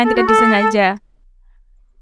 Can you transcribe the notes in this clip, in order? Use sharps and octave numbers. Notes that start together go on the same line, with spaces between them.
A4
F#4
A4